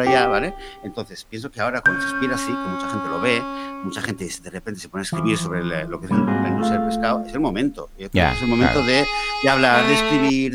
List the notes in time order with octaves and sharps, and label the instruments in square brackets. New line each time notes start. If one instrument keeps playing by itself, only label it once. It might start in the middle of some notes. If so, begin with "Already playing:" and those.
[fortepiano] G4
[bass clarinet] C#4 [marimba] G6
[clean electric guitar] E3 F3 E4
C2 G3 A#3 C#4
G#2 C4 F4 F#4 G#4
A3 F4 F5
[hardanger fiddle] G#4
A3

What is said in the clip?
allá, ¿vale? Entonces, pienso que ahora con Inspira sí, que mucha gente lo ve, mucha gente de repente se pone a escribir sobre lo que es la industria del pescado, es el momento. es el momento de, de hablar, de escribir,